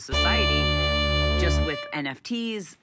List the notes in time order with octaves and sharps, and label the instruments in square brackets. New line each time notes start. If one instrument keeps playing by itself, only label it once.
[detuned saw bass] D2 [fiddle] D5